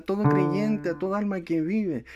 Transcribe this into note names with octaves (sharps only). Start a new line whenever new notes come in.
D3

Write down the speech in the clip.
todo creyente, a toda alma que vive.